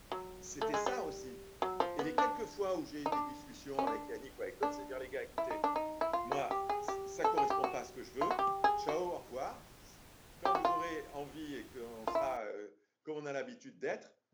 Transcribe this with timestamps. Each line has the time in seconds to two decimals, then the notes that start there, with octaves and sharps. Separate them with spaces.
0.12 F#3
0.62 A3
0.74 G#3
0.86 G3
1.62 F#3
1.80 F3
1.99 B3
2.18 D4
3.06 D#4
3.12 D4
3.79 C#4
3.87 D4
4.63 D4
5.38 E4
5.51 D#4
5.64 D4
5.76 D#4
6.01 E4
6.13 F4
6.32 F#4
6.51 G4
6.69 G#4
6.88 G4
7.24 A4
7.38 G#4
7.50 G4
7.64 F#4
8.21 F4
8.31 F#4
8.39 G4
8.64 G#4
8.89 F#4
10.45 G4
10.55 F#4
10.65 F4
12.07 F4
12.15 E4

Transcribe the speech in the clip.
c'était ça aussi. Et les quelques fois où j'ai eu des discussions avec Yannick ou avec d'autres, c'est dire les gars, écoutez, moi, ça correspond pas à ce que je veux. Ciao, au revoir. Quand vous aurez envie et qu'on sera euh, comme on a l'habitude d'être,